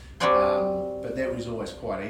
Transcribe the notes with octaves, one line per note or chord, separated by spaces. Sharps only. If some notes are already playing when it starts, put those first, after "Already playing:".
G3 C4 F#4 D5 G#5 C6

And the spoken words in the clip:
Um, but that was always quite